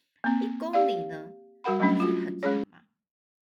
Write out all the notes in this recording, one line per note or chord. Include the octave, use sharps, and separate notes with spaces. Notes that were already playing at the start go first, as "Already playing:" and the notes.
A#3 C4
G4 D5 F5
G3 F#4 A#4 F#5 B5
F#3 G3 A3 C#4 D4
F4 F#4
G#3 C#4 G#4 C#5